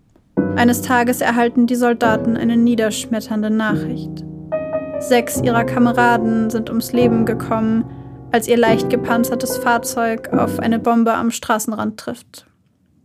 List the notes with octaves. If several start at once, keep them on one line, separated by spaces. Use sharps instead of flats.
G2 D#3 F#3 B4
F2 C3 E3 G#3 B3 C#5
D#2 D#3 F#3
D#5
D#5
D5
D5
C2 B2 G#3 C4 C#5
C5
B4
F#4
F4
F4
C2 A#2 F3 A#3 C#4 F#4
C#2 C3 D#3 F#3 B3 G4
C5
B4
G2 D#3 F#3 B3 B4